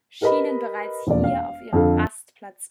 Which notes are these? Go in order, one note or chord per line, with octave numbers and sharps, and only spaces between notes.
G4 A#4 B4 D#5 B5
E1 F2 A#3 D5
F5
F2 D3 A4 F5